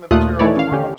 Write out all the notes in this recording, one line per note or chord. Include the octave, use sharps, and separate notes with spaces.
D#2 A#2 A3 F4 D#6 F#6
D#3 E3 A3 E4 C#5 D5
C#4 F5
D3 C#4 G4